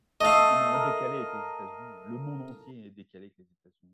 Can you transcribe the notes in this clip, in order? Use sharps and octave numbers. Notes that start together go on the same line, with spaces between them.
A3 A4 D#5 F5
A#4